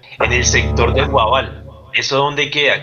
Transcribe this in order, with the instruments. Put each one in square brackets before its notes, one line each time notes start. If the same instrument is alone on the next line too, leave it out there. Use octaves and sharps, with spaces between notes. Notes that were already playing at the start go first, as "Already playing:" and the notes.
[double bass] D2 G#2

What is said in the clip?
en el sector de Guabal. ¿Eso dónde queda?